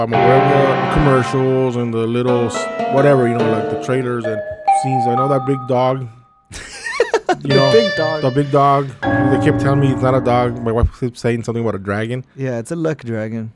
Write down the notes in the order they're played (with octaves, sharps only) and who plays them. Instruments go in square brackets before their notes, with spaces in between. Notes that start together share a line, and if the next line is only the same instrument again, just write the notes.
[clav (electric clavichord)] F2 [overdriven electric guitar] A2 F#3 [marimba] C3 G4 [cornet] C4
[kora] B3 C#4
A#4 E5
A#3
F#4
G#2 D3 A#3
[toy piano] D#5
G5
D#6
[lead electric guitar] D5
[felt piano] A#1 G2 C#4 G5 G#6